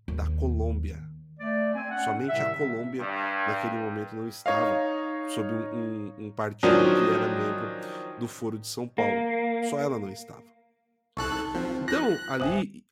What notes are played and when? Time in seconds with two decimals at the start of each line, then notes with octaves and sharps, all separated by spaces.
0.08 D#2
1.40 A3 D5
1.75 C4 G#5
1.91 C#4 F#5
2.29 A2 C3 D#3 G3 E5
3.00 G2
4.46 D#4 C#5 D#5 F5
6.63 D#3 F3 F#3 C#4 D4 D#5
8.98 A#3
11.17 C2 D#4 A4 A5 C#6 F#6
11.55 F3 C4
11.88 F4 F#6 A#6
12.40 G1 C5 E5 G5 G#5 D#6 F#7